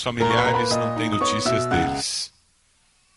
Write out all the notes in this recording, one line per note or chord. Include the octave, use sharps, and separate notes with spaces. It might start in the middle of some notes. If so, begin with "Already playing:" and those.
A#2 A#4 A#5
C#6
B4 B5
A#3 A#5
B4 B5
A#2 D#5 D#6
D#4
D#6
B3 C#5 C#6
B2 E5 E6
C#2 F#5 F#6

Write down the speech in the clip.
familiares não têm notícias deles.